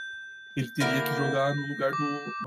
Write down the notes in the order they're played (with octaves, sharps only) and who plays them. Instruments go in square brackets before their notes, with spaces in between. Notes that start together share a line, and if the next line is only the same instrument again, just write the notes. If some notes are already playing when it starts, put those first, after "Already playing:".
Already playing: [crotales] G6
[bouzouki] D3 A#3 E4 A#4 [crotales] A#6
[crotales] G6
D6